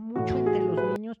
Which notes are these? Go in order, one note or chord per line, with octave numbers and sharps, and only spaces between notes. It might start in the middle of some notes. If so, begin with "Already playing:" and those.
A2 E3 F#4
G#4
B4